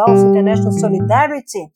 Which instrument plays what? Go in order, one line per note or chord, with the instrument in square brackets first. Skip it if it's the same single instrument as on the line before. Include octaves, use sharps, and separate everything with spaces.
[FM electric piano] B2 G3 G4
A2
E3
A2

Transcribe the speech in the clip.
also international solidarity